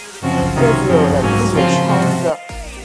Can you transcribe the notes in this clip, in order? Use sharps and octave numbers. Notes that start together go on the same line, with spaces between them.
F#2 C#3 F3 C4 F#4
C3 D#3 F#3 C#4
F#2 C#3 F3 C4
G#2 F#3 A#3 C#4
C#3 F3 C4 F4
C3 F3 C4 F#4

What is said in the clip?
各自有了自己的圈子。